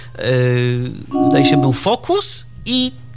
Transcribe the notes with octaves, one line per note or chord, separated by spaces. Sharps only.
C#4 D4 F4 D#5 F#5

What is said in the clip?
yy, zdaje się był Focus i